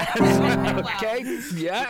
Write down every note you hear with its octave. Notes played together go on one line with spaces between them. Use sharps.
F2 C3 G3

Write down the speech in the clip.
okay. Yeah.